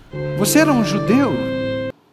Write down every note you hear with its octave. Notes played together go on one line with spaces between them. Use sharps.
D2 C5
D3 G3 E4 A4
D2 D5
D3 G3 E4 A4
A2 C5
E3 G3 C4 E4
A2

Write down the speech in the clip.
Você era um judeu?